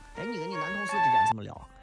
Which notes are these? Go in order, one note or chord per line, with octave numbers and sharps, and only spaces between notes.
A#4
C#5
A5